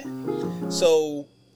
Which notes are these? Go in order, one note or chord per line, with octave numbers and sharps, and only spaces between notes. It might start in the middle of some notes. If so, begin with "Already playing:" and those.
C3
D#3 A#3 F4 G#4
A#1
F3 G#3 C#4